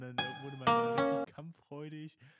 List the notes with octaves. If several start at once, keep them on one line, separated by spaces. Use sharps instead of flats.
G#5
A#3
C#4